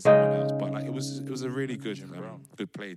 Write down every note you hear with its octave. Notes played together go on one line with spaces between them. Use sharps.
C#3 G#3 D#4 G5